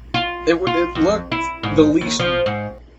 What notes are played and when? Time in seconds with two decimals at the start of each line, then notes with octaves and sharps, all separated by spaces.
0.14 F4
0.67 F4
0.95 F2
1.32 E4
1.63 G#2
2.01 D#2
2.19 F3
2.46 G#2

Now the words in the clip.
it w- it looked the least